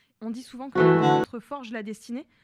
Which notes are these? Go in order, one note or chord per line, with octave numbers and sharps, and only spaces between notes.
E3 A3 F#4
D3